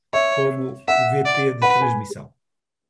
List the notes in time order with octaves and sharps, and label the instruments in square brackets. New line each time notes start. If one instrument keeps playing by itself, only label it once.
[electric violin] C#5 [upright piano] E5
[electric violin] E5 [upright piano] F#5
[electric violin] D5
[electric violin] B4 [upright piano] F#5
[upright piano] G#5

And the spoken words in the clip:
como o VP de transmissão.